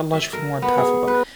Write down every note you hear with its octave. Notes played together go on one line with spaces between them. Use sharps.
E5
A#4
B3
G#4
B4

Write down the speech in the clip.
الله شو في مواد حافظة